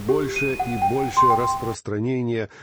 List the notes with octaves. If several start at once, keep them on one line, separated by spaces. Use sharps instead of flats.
G4
D#7
F#5
G5
C6
G5